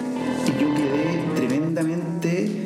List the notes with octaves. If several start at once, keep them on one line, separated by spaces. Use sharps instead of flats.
E1 D4 C5 A5 B5
D#3